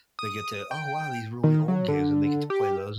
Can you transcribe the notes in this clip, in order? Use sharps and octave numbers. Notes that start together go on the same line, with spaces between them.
D#6
G5
D#3
F#3
D3
G4